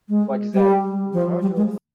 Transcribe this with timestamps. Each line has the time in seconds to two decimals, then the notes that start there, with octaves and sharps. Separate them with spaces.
0.09 G#3
0.53 G3
1.13 F3
1.42 G3
1.56 G#3